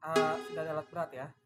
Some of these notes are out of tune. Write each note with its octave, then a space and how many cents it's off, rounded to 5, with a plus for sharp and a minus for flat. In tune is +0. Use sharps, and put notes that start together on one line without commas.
B3 +40 G#4 +0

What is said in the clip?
uh, sudah ada alat berat ya?